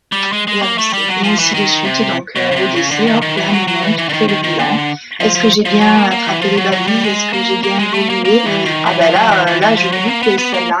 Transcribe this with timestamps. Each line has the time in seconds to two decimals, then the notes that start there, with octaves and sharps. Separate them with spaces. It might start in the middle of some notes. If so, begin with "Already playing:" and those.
0.12 G3
0.32 G#3
0.47 G#3
0.62 A#3
0.78 A3
0.93 G3
1.08 F#3
1.24 F3
1.39 E3
1.54 D#3
1.84 C3
2.36 B2
2.51 C#3
2.56 C3
2.76 C#3
2.91 D3
3.07 D#3
3.22 D#3
3.37 E3
3.47 G3
3.53 F#3
3.68 F#3
3.83 E3
3.98 E3
4.09 D3
4.13 D#3
4.28 D#3
4.44 D#3
4.59 D3
5.20 F3
5.35 F3
5.65 F3
5.81 F#3
5.96 A#3
6.11 A#3
6.27 E3
6.42 F3
6.57 F#3
6.72 F#3
6.87 G3
7.03 G#3
7.33 A#3
7.63 A#3
7.79 G#3
7.94 A3
8.10 A#3
8.25 A#3
8.45 E3
8.66 D#3
8.86 E3
9.01 F3
9.16 F#3
9.31 E3
9.47 E3
9.62 E3
9.77 F3
9.92 F#3
10.08 A#3
10.23 B3
10.38 B3
10.54 A#3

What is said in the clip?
et avancer. Et ainsi de suite. Donc euh, au décès, hop, l'âme monte, fait le bilan. Est-ce que j'ai bien attrapé les balises? Est-ce que j'ai bien évolué? Mm. Ah ben là, euh, là je l'ai loupé celle-là.